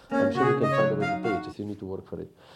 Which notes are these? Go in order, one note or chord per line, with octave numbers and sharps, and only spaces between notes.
A#3 C#4
C#3 F#4
G#4
C#3
D#5
C#5
F#3
D#4 F5
F#4 F5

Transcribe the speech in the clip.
I'm sure you can find a way to pay it. Just you need to work for it.